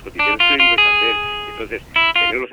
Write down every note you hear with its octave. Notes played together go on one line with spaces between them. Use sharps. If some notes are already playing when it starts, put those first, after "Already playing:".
D4
F4
F4
G#4
E4
F4